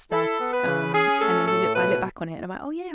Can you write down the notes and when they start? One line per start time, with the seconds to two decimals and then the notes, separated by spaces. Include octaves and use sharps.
0.12 E4 A4
0.39 B3
0.53 B4
0.66 C#3
0.93 C#4 G#4
1.21 A3 A4
1.48 A2 A4
1.76 B2 B4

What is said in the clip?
stuff. Um, and then you look, I look back on it and I'm like, oh yeah,